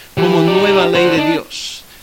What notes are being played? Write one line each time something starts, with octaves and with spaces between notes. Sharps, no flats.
E3 G4
D#4 D5
D3 F#4 C5
D4 D#4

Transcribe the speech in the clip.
como nueva ley de Dios